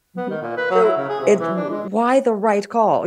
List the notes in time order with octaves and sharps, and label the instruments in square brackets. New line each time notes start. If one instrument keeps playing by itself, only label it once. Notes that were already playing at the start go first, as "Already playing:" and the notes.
[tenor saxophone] B3
D#3
A#2
B4
F#3
E4
C#3
G#4
C3
E3
D4
G#3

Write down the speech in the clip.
Mm-hmm. so it why the right call?